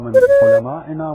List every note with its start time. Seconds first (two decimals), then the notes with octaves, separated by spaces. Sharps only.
0.14 C5
0.21 B4
0.28 C#5